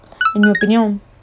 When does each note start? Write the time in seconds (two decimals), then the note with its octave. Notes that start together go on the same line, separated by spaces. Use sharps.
0.21 F#6
0.25 E6
0.43 F#6
0.55 A#6
0.61 G#6